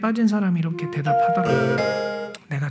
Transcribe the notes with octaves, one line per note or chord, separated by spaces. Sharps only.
F4
A#4 F5
A2 C3
G#3 C5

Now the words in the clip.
빠진 사람이 이렇게 대답하더라고요. 내가